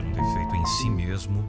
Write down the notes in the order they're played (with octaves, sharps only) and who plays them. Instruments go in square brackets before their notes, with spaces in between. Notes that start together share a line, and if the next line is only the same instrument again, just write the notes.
[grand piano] A2 E3 A#5
A#5
C6
C3 F3